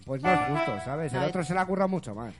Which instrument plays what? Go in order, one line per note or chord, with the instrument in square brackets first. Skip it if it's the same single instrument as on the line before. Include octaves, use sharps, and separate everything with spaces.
[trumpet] D4 [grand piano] F#5
[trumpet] E4